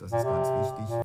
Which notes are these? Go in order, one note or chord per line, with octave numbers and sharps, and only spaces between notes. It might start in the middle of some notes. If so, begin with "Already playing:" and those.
A#2
C3
A#2